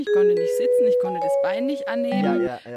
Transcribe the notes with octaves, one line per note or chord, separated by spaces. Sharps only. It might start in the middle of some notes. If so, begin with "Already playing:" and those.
G#4
B4
G#5
C#5
G3
F4